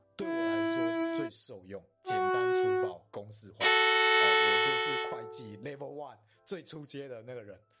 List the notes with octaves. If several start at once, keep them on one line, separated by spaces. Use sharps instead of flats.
E4
F#4
F#4 A4